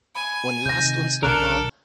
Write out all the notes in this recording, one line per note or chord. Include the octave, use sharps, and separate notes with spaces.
G#5 B5
C3 D#3 G6 A#6
B1 B2 D3 D4 A4 A#4 A#5 F#6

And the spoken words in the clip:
Und lasst uns doch mal